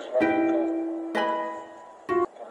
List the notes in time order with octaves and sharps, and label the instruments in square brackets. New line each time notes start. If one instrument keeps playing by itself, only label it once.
[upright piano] E4 [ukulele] G4 B4 D#5 G5
[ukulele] B4 D#5 G#5 B5
[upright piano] F4 [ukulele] F#4